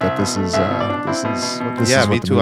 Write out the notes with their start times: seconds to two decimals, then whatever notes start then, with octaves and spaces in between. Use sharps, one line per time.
0.01 C2 E5
0.19 B2
0.36 A3
0.53 C2 E5
0.71 B2
0.80 D5
0.89 D4
1.07 C4 E4
1.25 B2
1.42 B2
1.60 B2
1.78 C4
1.96 G#3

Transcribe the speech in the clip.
That this is uh, this is what this yeah, is." me what the too.